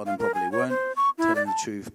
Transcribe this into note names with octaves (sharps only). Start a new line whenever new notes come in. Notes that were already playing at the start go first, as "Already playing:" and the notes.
F5
A#4
G#5
C#5
C5
C#6
E4
D5
A5